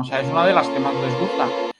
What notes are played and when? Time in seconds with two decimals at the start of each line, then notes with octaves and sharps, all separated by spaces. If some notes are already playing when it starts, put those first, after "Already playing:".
0.11 A#3 C#4 F4 A4
0.84 B4
1.20 B4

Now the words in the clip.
O sea, es una de las que más les gusta.